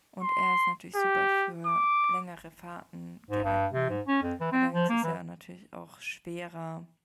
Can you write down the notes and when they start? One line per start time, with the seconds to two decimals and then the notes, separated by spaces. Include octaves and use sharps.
0.22 C6
0.96 G4
1.66 D6
3.30 G#2
3.44 G2
3.73 C3
3.90 G#2
4.07 C#4
4.23 F2
4.40 E3
4.52 C4
4.72 F3
4.89 A#3
5.04 E3